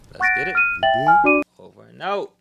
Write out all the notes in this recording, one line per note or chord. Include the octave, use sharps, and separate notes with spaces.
F#5 C#6 F#6 A6 A#6 D7
F6 D#7
E5 G5 A6 F#7
G#5 F6
D4 F#4 D5 D6 D#7